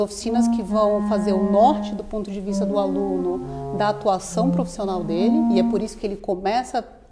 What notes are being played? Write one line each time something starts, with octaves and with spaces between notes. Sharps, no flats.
A#3
G#3
G3
C#4
C#4
C4
C#3
F3
G#3
G#3
A#3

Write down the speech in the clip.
oficinas que vão fazer o norte do ponto de vista do aluno da atuação profissional dele, e é por isso que ele começa